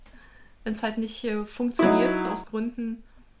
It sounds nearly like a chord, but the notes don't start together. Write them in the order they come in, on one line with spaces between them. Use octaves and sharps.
E4 F#3 D#4